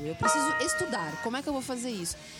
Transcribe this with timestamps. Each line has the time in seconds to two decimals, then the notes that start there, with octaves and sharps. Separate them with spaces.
0.23 A#4 D#5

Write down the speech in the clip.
Eu preciso estudar. Como é que eu vou fazer isso?